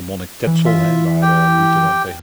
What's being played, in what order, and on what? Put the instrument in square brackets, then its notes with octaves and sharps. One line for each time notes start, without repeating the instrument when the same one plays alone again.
[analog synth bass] E3
[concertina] F4 E5
G4 G5